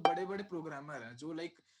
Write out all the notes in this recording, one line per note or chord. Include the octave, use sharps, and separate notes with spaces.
G5